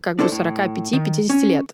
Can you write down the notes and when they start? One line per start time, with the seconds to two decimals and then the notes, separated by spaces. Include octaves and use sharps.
0.19 D4 E4 A4 C5
0.32 A2
0.93 D#3
1.30 C#4